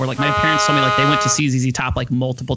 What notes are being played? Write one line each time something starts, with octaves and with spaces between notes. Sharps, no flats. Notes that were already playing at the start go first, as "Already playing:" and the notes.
G#3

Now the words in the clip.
Where like my parents told me like they went to see ZZ Top like multiple